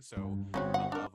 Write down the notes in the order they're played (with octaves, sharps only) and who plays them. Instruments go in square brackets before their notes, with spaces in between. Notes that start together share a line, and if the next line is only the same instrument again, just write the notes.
[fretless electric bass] G2
[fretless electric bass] G1 C4 [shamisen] C#3 C#4 F#4
[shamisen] F#5
D4 A#4